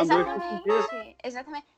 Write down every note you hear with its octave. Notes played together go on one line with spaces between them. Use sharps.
G4 G#4 C5
C#4 F4
F4
G#4 A4 C#5 A5 A#5 D#6
E5